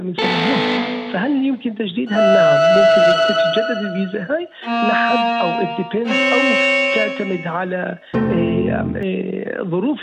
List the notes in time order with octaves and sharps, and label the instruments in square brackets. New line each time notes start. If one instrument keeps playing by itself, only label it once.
[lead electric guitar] B3 A4
[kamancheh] E5 F#6
[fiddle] A#3
C4 C#5
[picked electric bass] E1 C3 A3 C4